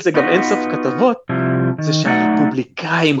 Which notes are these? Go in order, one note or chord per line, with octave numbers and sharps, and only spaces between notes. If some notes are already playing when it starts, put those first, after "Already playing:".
B3 D#4 F4 F#4 B4
C3 F3 G3 E4
D#3
F#3 A3 D#4 D5 F#5